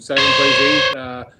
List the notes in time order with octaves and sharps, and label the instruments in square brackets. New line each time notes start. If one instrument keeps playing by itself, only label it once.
[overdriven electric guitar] C5 C#5